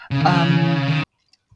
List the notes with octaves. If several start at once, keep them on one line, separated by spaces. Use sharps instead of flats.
C#3
D#3
C#3
D#3